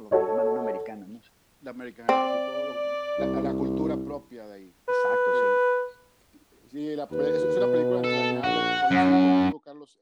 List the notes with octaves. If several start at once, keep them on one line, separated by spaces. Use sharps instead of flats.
F#4 A4 C#5 D#5
C4 D5
C2
B4
D#2 B4
B2
A4
A#1 F#4 F#5
F#2 C#4